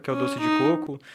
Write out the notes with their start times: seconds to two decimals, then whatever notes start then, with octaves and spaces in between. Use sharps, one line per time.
0.11 C#4
0.40 D#4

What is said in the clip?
que é o Doce de Coco,